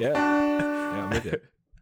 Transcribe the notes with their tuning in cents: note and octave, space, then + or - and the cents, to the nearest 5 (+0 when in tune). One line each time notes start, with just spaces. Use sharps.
D4 +0 F#4 +20